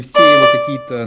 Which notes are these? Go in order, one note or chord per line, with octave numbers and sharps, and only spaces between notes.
D5